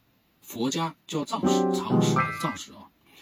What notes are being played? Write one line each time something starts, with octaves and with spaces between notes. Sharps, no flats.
F#3 C4 D4 G4
B2 D#3 F3 G3 G#3
D6 E6 G6 B6 C7 D#7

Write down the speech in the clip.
佛家叫藏识，常识还是藏识啊？